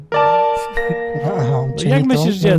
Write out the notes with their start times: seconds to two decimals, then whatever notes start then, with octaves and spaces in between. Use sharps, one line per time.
0.12 A#4 D5 A5
0.77 A#3 A#6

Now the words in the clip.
No. Aha, No jak to- myślisz, gdzie?